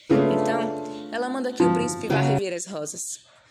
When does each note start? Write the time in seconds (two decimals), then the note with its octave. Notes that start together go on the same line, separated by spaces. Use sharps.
0.10 C#3 A3 D4 F4 B4
1.60 F3
2.10 C#3 F#3 C#4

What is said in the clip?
Então, ela manda que o príncipe vá rever as rosas.